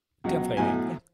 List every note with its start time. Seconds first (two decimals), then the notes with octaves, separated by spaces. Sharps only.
0.24 C#2 B2 F#3
0.57 B1 A2 F#3 G#5